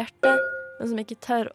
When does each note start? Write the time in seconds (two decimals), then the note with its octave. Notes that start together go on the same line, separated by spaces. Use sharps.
0.23 C5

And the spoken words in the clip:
hjertet, men som ikke tør